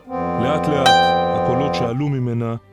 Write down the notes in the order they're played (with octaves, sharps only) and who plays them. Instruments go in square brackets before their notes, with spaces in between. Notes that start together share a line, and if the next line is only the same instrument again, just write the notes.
[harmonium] F2 B3 C4
[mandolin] G5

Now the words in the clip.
לאט לאט הקולות שעלו ממנה